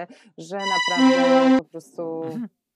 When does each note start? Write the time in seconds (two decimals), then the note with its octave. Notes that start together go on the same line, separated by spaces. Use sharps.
0.58 B5
0.95 C4